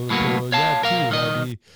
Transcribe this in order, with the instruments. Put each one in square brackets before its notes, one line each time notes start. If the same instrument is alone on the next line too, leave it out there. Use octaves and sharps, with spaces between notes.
[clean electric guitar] C#2 A2 F#3 A#3 B3
C#5 F5 A5
B1 A#4 F5
C2 D#3 D#5